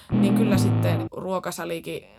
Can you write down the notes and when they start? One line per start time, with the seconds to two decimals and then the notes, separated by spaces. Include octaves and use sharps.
0.12 B2 G#3 B3 D4
0.53 A2 E3 B3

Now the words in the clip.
niin kyllä sitten ruokasalikin